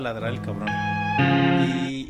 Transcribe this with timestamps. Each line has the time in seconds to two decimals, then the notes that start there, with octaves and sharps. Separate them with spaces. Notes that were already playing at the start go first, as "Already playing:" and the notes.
0.18 G#2 E3
0.68 G#5
1.19 C#3 F3